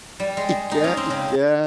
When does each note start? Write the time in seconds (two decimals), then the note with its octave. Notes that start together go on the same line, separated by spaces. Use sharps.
0.20 G3
0.37 G#3
0.71 D#4
0.84 C#4
0.97 C4
1.10 C#3